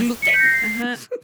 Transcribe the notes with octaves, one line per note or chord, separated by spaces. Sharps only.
C#7
B6
G6
A#6
C7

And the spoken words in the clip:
gluten? Ajá.